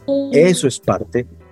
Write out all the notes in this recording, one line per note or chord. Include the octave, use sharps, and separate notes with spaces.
C#4
B3